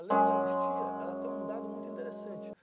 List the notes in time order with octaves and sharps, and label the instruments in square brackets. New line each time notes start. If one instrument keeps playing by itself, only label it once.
[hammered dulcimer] F#2 G#3